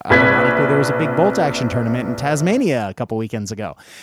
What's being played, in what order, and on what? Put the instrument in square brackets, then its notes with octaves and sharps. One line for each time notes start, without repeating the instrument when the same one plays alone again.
[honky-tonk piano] A#1 C3 B4 G#6 B6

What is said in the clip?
Ironically, there was a big bolt action tournament in Tasmania a couple weekends ago,